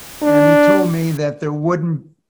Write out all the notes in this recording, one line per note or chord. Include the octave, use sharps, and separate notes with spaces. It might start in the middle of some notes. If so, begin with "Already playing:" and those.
D4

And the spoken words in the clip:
And he told me that there wouldn't